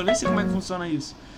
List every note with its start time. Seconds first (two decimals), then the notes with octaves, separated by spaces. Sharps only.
0.08 E5
0.25 G#2 F#3 A#3 C#5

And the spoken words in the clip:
eu nem sei como é que funciona isso.